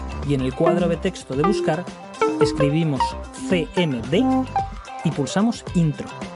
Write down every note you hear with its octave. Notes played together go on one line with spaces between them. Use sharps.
G3 F4
F4 G4
D#4 A4
A4
C5
A#5
C4
A5
C4
G5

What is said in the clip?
y en el cuadro de texto de buscar escribimos CMD y pulsamos Intro.